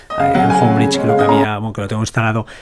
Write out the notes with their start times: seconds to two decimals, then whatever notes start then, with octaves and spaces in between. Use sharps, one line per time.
0.10 D#5
0.20 C#3 F5
0.34 F#3 C#4 F#5
0.50 C#3 G#5
0.64 F#3 C#4
0.79 C#3
0.94 G#3 C#4
1.08 C#3 F5
1.19 D#5
1.24 G#3 C#4 A#5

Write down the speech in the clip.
en Homebridge creo que había, bueno, que lo tengo instalado,